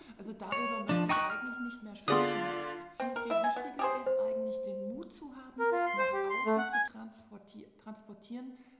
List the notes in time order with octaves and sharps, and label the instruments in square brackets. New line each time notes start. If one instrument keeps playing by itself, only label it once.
[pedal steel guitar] C#5
F3 D4
D#4 G5 C#6 F#6
F6
[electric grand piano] D3 D5 C6 [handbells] B3 G#4 D#6 [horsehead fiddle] F4
[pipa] C4
A#4
E4 E5
G#5
B3
G4 G#4 C5
[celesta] C5
[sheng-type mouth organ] A#4
F4
C6
C5
G4
C6
A3
F#5
G#5